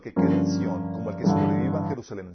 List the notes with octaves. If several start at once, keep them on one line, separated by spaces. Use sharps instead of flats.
G2 D3 F3 A#3 C#4
A1 G2 D3